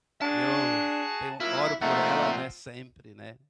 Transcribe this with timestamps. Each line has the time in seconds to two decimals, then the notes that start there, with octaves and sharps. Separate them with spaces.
0.22 D4 F#4 G#4 A5
1.40 F#3 A#3 E4 F4
1.81 A#2 F3 A3 C4 D#4 F4 E5 F#5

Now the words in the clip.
eu tenho, oro por ela, né, sempre, né?